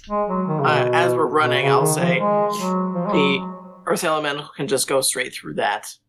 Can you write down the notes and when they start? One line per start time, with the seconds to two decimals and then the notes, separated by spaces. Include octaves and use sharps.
0.10 G#3
0.28 F#3
0.47 D#3
0.60 C#3
0.66 B2
1.42 B2
1.61 C#3
1.80 D#3
1.99 F3
2.18 G#3
2.56 F#3
2.94 F3
3.06 G#3
3.13 F#3